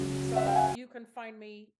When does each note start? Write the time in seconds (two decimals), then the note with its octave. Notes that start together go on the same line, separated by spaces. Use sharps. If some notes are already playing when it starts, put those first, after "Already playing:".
Already playing: C#2 C#3 F#3
0.36 E5 F#5
0.46 F5 G5
0.55 F#5 G#5